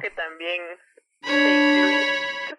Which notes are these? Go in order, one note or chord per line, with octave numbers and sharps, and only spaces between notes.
D4 C#5 B5